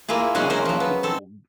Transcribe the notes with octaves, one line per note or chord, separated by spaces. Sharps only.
A#3 E4 F4 G#4
F#3 G#3 C#4 F#4 G#4
C#4 A#4 C5
F3 F#3
B3
C4 A4